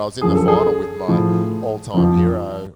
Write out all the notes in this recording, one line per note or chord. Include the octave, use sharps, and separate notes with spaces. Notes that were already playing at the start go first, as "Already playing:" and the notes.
F#2 D3 F3 G#4
A4
G#4
A2 F3
F2 F3